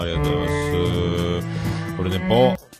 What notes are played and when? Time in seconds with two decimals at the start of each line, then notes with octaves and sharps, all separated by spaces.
0.13 D3
0.42 D3
0.98 E3
1.26 E3
2.11 F#3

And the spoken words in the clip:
ありがとうございます。オルネポ